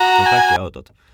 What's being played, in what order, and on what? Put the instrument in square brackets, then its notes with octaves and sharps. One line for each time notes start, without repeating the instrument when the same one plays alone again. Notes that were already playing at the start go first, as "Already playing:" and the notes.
Already playing: [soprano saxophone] F#4 [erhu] A#5
[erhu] G#5